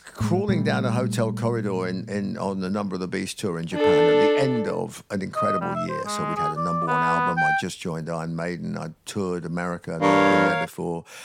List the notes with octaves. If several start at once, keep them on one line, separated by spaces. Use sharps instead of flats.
A2 G#3
A#2 G3 A3
D4 A4
D#5
G3
E5
C5
G#3
G#4
D5
B3
G5
G2 A#4 C#5 F5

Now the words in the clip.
crawling down a hotel corridor in, in on the Number of the Beast tour in Japan at the end of an incredible year. So we'd had a number one album. I'd just joined Iron Maiden. I'd toured America. I'd never been there before.